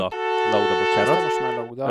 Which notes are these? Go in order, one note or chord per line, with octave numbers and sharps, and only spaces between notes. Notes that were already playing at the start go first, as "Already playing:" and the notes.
F#4 A4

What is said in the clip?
Lauda, Aztán bocsánat. most már Lauda.